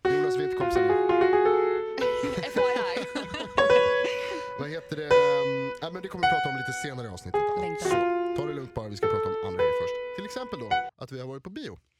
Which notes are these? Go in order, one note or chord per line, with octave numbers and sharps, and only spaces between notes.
F#4
F4
F#4
G#4
F4
F#4
G#4
A4
B4
B4
C#5
B4
B4
F#5
G#4
F#4
F4
A4
B4
F#5